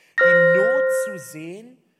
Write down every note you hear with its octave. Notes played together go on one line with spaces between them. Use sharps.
C5 F6 A#6